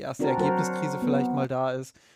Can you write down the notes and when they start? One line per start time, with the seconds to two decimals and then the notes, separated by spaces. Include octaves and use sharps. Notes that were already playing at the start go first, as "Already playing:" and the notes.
0.19 C4 D4 F#4 A#4
0.38 F#3 F#4 A#4 C5
1.02 B3